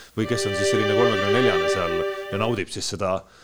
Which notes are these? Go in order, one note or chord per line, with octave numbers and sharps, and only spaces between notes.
G4 D5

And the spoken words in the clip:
või kes on siis selline kolmekümne neljane seal ja naudib siis seda